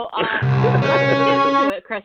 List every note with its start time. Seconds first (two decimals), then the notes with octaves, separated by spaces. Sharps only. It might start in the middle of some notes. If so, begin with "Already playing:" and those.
0.42 C2
0.82 C#4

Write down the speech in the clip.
um, let's just get into it, Chris.